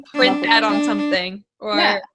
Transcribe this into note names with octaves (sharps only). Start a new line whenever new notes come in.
D4
D4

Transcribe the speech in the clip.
print that on something or yeah,